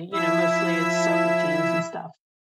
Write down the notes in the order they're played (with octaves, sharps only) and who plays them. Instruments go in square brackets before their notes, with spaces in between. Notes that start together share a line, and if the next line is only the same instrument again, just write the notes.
[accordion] F3 E4 E5 E6